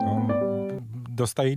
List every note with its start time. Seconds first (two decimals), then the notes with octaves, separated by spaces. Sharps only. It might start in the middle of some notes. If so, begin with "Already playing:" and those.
Already playing: A2 C4 G5
0.17 B3
0.29 D5
0.41 G3